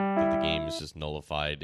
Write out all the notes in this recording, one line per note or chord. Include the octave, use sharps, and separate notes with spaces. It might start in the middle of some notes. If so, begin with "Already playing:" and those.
Already playing: G3
E4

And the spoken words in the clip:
that the game is just nullified.